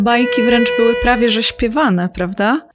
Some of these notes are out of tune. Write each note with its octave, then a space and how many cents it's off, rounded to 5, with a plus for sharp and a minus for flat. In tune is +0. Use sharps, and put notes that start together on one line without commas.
B4 -15